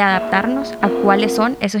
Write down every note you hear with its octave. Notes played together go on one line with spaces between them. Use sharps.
A#2 G#3 E5
G#3 B3 C4 F4 A#4